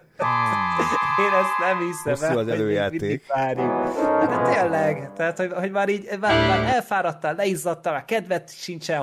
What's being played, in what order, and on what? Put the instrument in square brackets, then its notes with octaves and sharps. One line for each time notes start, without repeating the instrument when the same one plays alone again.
[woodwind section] G#5 A5 B5 C6 D6 D#6
[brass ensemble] D#2 G#2 E3 F#3 B3
C#4 D#4 A4 A#4 C5
F2 E3 G#3 B3 C#4
G2
[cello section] D2 A2 [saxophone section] G3 D4 E4